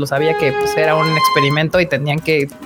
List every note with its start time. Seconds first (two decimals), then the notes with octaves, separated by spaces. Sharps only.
0.15 G#4
0.93 C6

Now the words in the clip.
lo sabía que pues era un experimento y tenían que